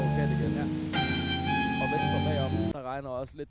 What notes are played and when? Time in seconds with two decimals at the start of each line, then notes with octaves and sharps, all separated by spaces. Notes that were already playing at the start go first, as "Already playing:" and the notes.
Already playing: D2 D3 F3 A3 G#5
0.41 G2 D#3 G#3 B3 D#4
0.93 F2 C#3 E3 G3 A#3 G5
1.46 C#2 C#3 F#3 A3 C4 G#5
1.97 F#2 D3 G3 A#3 D4 G5
2.52 A2 F#3